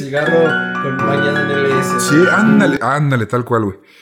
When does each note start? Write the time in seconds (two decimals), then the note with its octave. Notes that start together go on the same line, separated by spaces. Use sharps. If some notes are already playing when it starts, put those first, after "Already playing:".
0.17 A6
0.26 B2 F#3 G#6
0.45 F6
0.49 F#6
0.75 D6
0.99 A2 F#3 D6
1.17 F#6
1.36 G#6
1.54 F#6
1.71 B2 F#3 D6
1.90 D6
2.08 F6
2.22 F#6
2.26 F6
2.45 C#3 F3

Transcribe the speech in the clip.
cigarro con bañado en LS. Sí, ándale, ándale, tal cual, güey.